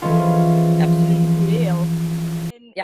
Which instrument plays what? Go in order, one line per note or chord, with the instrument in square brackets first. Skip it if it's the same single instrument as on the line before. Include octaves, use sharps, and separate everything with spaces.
[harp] E3 F3 G#3 C#4 F4